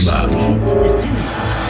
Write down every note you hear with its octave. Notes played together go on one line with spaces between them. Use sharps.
F3 B3 C4 D4 E4 G#4
G#3 C#4 D4 F4 G4 G#4